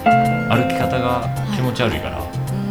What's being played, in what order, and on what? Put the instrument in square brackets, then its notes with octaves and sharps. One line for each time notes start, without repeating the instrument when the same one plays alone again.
[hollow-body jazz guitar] A3 [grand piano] F5
[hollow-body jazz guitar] E2
C4